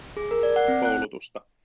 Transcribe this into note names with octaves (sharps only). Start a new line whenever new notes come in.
G#4
A#4
D5
F#5
C4
F#6